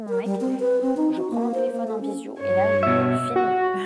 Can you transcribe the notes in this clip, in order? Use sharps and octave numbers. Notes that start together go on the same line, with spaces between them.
A#4
G3
C4
B4
C4
D#4
F#4
A#3
C5
A#3
A4
C#4
G2 C#5
B2 E5
F#4